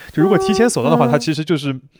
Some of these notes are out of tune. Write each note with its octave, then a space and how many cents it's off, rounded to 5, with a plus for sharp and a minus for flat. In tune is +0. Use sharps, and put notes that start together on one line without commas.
G4 -40
A#3 +45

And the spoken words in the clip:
就如果提前锁单的话，它其实就是